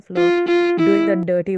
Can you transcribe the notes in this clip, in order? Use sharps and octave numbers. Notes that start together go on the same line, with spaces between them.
F4
F4
E4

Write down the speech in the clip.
floor doing the dirty